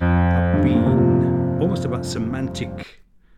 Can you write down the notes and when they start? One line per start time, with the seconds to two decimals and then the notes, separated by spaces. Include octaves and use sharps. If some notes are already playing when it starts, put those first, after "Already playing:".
Already playing: F2
0.54 G2
0.64 G2
0.75 A#2
0.86 C3
0.97 F3